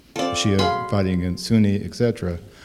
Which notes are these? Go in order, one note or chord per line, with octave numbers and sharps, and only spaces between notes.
C4 F4 A4 D5
B2 G#4 F5 B5 C6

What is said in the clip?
Shia fighting against Sunni, etc.